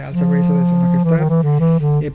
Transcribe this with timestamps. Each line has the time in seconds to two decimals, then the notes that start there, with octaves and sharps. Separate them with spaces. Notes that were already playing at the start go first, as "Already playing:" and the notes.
0.12 F3
1.05 E3
1.18 D#3
1.30 E3
1.43 D3
1.60 E3
1.80 D3